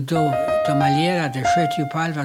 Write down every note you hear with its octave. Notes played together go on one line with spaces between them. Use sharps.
F5
D#5
D#5
F5
G5
F5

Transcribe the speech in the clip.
då, de allierade sköt ju på allvar